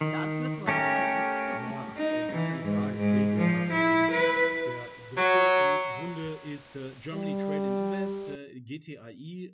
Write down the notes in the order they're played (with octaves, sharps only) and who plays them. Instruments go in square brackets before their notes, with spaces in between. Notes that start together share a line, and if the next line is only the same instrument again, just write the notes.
[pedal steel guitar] D#3
A3 C#4 G4 A#4
[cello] D#4
E3
G#2
G#2
F3
E4
B4
[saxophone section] F#3
[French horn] G3